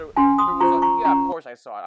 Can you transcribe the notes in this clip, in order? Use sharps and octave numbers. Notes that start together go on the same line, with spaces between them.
C#4 G#5 C6
C6 D#6
F4 C5 A#5 C#6
A#5 C#6
C#4 A#5 C#6